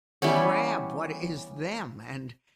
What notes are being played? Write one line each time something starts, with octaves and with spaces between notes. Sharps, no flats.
E3 G3 B3 C#4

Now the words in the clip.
grab what is them and